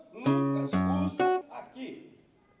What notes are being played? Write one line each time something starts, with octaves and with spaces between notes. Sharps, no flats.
C#3
F#2
F#4